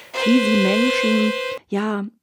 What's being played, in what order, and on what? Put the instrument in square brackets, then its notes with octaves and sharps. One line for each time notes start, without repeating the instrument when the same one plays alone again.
[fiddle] B4 C5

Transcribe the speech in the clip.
wie sie Menschen, ja,